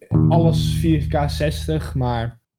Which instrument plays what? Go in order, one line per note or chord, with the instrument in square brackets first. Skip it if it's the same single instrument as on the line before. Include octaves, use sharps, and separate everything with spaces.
[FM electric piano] A1 D#2